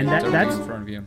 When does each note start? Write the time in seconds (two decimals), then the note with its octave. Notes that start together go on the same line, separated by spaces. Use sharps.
0.05 G#3 F4
0.24 G#2 F#4
0.43 G#2 D4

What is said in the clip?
And that, that's in front of you.